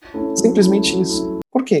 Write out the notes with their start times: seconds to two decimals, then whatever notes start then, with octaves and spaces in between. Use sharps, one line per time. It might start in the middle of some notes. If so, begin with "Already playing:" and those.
0.14 A3 C#4 E4
0.38 F#3
0.62 A3 C#4 E4
0.86 F#3
1.09 A3 C#4 E4